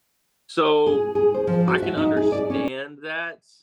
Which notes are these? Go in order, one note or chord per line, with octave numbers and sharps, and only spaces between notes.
G#4
G#4
C5
F3
F#4
E5
D#4
G#4
D5
C#4